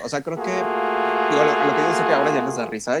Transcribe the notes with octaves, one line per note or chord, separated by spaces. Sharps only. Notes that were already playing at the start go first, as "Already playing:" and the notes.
A3 A#3 F4 F#4 G#4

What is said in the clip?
O sea, creo que. Digo, a lo, a lo que yo dice que ahora ya les da risa